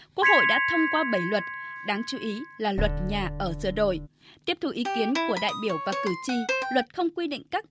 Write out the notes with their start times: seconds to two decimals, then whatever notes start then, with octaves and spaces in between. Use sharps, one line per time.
0.22 C6 G#6 B6 C#7 F7
2.78 D#1 D3
4.85 G4
5.15 E4
5.37 B5
5.49 D#6
5.69 C#5
5.92 C#5
6.07 C6
6.29 F#5
6.49 C5
6.62 G5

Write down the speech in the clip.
Quốc hội đã thông qua 7 luật, đáng chú ý là luật nhà ở sửa đổi– Tiếp thu ý kiến của đại biểu và cử tri, luật không quy định các